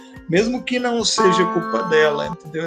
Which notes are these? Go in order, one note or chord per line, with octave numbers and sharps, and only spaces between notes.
A3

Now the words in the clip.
Mesmo que não seja culpa dela, entendeu?